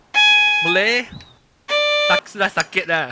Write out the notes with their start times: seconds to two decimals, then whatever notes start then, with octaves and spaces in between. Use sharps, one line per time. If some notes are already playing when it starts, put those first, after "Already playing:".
0.14 G#5
1.69 D5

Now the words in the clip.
冇理，sakit sudah sakit dah.